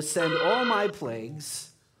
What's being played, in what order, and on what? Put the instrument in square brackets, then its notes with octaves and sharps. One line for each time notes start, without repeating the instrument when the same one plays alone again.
[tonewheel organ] B4 C6 D#6 F6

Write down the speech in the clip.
send all my plagues